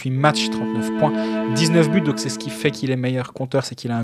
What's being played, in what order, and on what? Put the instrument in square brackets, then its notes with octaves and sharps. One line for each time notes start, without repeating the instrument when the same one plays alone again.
[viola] A3 E4